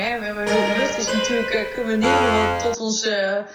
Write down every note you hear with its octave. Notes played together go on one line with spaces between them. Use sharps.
G3 A#4
B4 C5
F2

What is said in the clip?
Hè. We hebben, lucht is natuurlijk, uh, kunnen we nemen wat, tot ons uh,